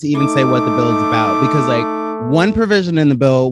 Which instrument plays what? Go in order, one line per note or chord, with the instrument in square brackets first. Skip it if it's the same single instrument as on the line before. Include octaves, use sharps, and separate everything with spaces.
[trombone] A3 [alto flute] D#4 [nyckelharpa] D6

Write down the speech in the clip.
to even say what the bill is about because like one provision in the bill